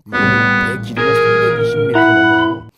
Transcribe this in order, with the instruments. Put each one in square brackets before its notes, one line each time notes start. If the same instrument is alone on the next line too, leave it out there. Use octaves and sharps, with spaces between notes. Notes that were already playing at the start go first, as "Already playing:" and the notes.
[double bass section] C2 A2 G3 [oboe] B3
[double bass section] A1 A#2
[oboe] G#4 [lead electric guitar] A#4
[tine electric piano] E4 [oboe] F#5 [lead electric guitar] A#5 B5